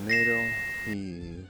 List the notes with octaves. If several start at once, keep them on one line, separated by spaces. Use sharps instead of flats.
A#6 C7 E7